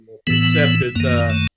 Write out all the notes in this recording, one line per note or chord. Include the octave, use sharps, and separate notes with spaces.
A2 E3 B3
F#2 D#3 A#3
A3